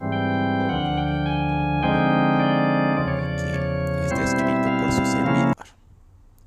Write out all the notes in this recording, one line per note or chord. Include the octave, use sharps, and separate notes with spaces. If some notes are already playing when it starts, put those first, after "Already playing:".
Already playing: G#2 E3 G3 C4
G5
D2 D3 F3 F#5
G5
G#5
D3 F3 G#3 C4 D#4 G5
D5
E2 C#3 F3 D5
C#5
D5
C#5
B2 G3 C4 E4 C5
E5
F5
C#3 F3 A#3 C#4 E4 F5